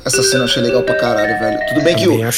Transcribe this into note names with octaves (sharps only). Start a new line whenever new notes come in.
G4 F#6
G6
C#5 F#6
C#5
G4
D#5 G6
F#5
A#6
F#5 A6
D#5
E5 A#6
E5